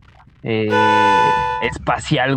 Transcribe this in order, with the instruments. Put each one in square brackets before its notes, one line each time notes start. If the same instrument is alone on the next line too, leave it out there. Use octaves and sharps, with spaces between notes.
[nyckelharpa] B4 A5